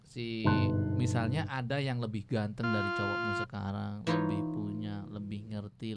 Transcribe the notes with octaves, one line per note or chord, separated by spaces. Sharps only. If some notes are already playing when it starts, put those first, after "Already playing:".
G1 G#2 B2 A5 C6 F#6
F4
E3 D#4 F4 C5 C#5